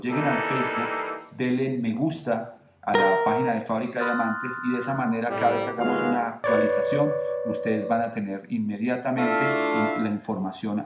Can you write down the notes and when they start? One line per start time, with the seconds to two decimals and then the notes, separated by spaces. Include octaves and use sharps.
0.10 E3 G3 A#3 D#4 E4 A4
2.95 A#4
3.99 B5 C6 D#6 F6 F#6 A6
5.29 A2 C3 G3
5.79 D#2 G#3 B3 F4 F#4 F5
6.44 B4 C#5 D5
9.18 A3 D4 E4 F4 E5 F5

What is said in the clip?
lleguen al Facebook, denle me gusta a la página de Fábrica de Diamantes y de esa manera cada vez que hagamos una actualización, ustedes van a tener inmediatamente la información